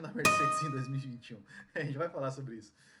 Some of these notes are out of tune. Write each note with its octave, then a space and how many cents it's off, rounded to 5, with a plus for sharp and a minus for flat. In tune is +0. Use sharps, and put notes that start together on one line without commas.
D#5 -5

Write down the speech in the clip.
na Mercedes em 2021. a gente vai falar sobre isso.